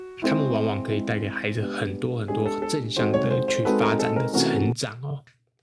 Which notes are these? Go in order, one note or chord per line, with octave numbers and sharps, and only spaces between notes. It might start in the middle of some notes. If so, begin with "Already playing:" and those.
Already playing: F#4
G#3 C4 E4
G#3 C4 E4
G#3 B3 D4 G4
G#3 B3 D4 G4 G#4
A4
A4
G#3 C4 D#4 F#4 A4 C5
C#5
C5
C5
G#3 C4 D#4 F#4 A4 B4
A#4
A4
A#4
C3 E3 A3 C#4 F#4 A#4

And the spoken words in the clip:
他们往往可以带给孩子很多很多正向的去发展的成长哦。